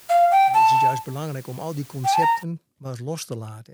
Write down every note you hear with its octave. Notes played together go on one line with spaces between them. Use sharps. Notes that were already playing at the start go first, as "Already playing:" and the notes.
F5
G5
A5
G5
A5
A#5